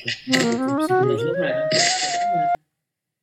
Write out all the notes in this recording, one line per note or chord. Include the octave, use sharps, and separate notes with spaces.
C4
A#3
C4
C#4
D#4
F#4
G#4
A#4
C#5
D#5
F5
F#5
F#5
F5